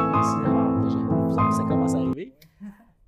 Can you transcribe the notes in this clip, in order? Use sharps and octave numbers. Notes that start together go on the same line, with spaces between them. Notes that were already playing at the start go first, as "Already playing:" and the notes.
Already playing: A2 E3 A3 C4 G#5 C#6 E6
A2 C6 D#6
E3 A3 C4
A2
E3 A3 C4
A2 C6 D#6
E3 A3 C4